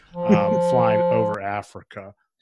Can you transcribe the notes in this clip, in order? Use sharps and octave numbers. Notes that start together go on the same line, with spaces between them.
F3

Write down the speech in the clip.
um, flying over Africa.